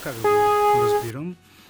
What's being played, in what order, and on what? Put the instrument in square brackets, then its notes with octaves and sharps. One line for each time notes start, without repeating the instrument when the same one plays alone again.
[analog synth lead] G#4